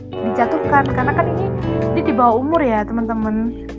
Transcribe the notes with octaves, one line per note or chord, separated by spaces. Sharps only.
F#2 F#4
G2 B2 F3 D4 G#4
D2 D#4 G4 G#4
A3 E4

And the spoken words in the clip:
dijatuhkan. Karena kan ini dia di bawah umur ya teman-teman.